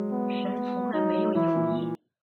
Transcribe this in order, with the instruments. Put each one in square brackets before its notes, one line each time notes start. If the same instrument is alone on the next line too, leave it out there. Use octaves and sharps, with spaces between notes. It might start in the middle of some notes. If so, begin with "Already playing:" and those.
Already playing: [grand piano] F#3 G#3
[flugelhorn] B3
[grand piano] F#3 [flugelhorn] D#4
[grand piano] F#3
[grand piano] E3 [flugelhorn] E4
[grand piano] A#2